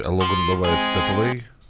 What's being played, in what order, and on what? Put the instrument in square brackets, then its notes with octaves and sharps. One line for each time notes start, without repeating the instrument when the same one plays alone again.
[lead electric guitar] F3
[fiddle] G#3 C4 [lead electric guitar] G#4